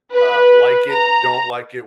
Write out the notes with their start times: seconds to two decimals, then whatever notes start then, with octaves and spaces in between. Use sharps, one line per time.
0.12 B4
0.93 A#5